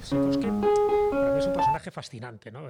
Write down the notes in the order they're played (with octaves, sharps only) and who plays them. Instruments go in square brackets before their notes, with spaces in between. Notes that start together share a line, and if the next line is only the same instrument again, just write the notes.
[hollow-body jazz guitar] C#3
G#2
G#4
G#4
C#4
A5